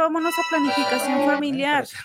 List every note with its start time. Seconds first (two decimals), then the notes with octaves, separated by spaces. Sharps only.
0.22 B5 E6
0.66 B4 D5 G5 F6
1.00 C#4 D4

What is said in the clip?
vámonos a planificación ¿eh? familiar.